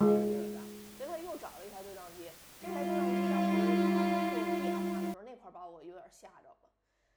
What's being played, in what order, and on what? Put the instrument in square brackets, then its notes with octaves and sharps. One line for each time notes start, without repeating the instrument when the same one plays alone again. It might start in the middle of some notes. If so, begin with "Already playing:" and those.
[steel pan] G#3 F4
[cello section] G3 E4 F4